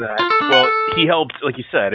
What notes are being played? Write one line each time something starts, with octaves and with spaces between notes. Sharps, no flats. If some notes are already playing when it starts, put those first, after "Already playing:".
F4
A4
D4
F#5
A4